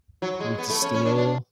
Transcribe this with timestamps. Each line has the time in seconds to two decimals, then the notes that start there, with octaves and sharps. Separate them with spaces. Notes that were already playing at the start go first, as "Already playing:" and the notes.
0.22 F#3
0.40 G#3
0.58 B3
0.70 A3
0.82 C#4
0.94 C#4
1.06 D4
1.18 D4